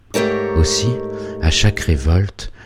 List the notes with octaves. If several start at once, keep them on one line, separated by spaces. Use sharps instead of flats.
G#2 A3 G4 A#4 C#5